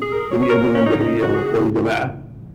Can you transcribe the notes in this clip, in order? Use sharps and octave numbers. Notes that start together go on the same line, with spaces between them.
G#4
A#4
C#5
C#5
A#4
C#4
D#4
F#4
G#4
F#4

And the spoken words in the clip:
السريه دون الجهريه هو قول الجماعه